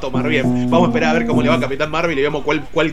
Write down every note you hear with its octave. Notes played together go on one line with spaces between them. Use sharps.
B2
B2
A#3
A#3
B2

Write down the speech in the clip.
tomar bien. Vamos a esperar a ver cómo le va a Capitán Marvel y vemos cuál, cuál